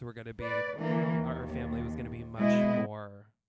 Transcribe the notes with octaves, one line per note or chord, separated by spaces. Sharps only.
B4 D5
D3 E3 A#3
D#2
B2 G#3 B3 E4 D#5